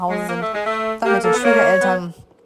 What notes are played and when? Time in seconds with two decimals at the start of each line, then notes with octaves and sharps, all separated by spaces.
0.09 G#3
0.28 A#3
0.41 A3
0.54 G#3
0.66 A3
1.04 A#3 G4
1.23 A#3 A4
1.34 B3
1.43 A#3 C#5
1.80 B3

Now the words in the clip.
Hause sind, dann mit den Schwiegereltern